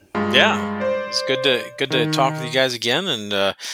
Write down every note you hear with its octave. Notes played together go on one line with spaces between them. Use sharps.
G2 G#3 F4
C5 D5
D#3